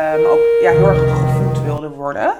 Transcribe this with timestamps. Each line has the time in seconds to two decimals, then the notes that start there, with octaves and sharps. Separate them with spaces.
0.13 A#4
0.70 F1 C#2 D#3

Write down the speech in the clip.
ook ja, heel erg gevoed wilde worden.